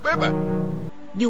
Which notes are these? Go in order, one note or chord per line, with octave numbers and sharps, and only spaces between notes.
E2 B2 D#3 F#3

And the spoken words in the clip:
bếp à? Du